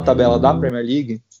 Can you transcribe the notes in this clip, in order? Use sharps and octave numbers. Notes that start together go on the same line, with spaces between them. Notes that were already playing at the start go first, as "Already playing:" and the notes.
Already playing: E2
C3 E3
E2
C3 E3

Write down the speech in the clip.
tabela da Premier League,